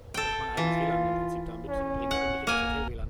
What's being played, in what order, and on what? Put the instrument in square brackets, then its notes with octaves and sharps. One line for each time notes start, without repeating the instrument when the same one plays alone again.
[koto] A4 G5
[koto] E3 [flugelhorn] F4
[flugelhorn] C#4
[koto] F#5
A#3 G#5